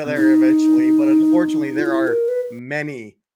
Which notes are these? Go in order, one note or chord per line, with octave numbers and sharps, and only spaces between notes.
D#4
F4
E4
A#4
B4